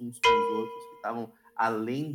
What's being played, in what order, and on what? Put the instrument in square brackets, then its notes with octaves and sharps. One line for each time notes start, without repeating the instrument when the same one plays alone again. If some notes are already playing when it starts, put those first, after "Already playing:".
[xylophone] A#4 B5 C7 D#7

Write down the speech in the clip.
uns com os outros que estavam além